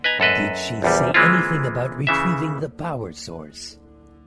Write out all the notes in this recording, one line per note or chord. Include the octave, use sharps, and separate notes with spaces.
B4 D#5 G#5 A#5
F#2 A4 B4 D#5
A#1 E2 G3
E3 G#3 A#3 C4 E4 F4
C#3 E3 E5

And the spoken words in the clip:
Did she say anything about retrieving the power source?